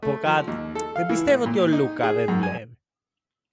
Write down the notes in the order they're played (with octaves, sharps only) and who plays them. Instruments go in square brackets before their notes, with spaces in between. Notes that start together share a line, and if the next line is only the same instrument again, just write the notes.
[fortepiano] A3
F3
D#2
A4
F5
E3
A2
A#2
D#4
G#4
F#2
G#5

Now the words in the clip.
πω κάτι. Δεν πιστεύω ότι ο Λούκα δεν δουλεύει.